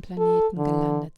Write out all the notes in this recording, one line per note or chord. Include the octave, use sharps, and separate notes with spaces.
A4
D3